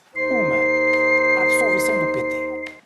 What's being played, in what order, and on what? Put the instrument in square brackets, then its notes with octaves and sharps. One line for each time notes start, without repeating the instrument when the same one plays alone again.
[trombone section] D#2 D#4 C5 [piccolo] C7